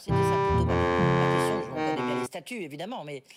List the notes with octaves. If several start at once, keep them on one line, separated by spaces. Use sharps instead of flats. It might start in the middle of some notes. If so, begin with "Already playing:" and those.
G#2 C3 E3 G3
E2 A#2
F2
C#3 F3 G#3
D#3
B2